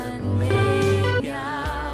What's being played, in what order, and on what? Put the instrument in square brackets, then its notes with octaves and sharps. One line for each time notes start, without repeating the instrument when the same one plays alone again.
[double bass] G2
[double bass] A2 [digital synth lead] G4
[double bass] G2
[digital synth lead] B4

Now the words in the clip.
每秒，